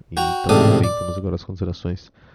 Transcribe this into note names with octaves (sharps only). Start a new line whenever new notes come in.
F#4 G5 A#5
A1 G#2 C3 A4 D5 D#6
D5